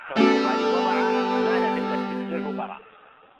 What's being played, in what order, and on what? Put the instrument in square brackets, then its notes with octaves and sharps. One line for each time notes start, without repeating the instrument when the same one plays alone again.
[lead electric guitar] G3 [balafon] A3 C#4 F#4 [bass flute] B3 [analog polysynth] A4